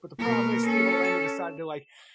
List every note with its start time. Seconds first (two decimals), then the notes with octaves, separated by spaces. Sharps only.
0.19 B2 A#3 A#4
0.65 C#4 A4